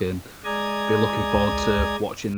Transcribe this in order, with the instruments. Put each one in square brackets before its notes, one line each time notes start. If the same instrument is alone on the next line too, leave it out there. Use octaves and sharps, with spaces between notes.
[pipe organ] G#3 D5 G#5 A#5 D#6 G#6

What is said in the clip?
and be looking forward to watching